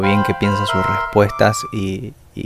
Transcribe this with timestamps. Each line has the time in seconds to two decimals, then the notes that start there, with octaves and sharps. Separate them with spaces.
0.03 C5 F5 G5 B5
0.43 C5 B5 F6
0.68 A#4 E5 C6
1.28 D6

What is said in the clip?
bien que piensa sus respuestas y,